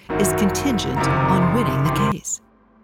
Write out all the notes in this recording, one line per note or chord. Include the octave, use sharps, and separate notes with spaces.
G#1 F#2 D#3 F#3
F#1 F2 C3 D#3 A#5
C6
F#1 C3 D#3 C6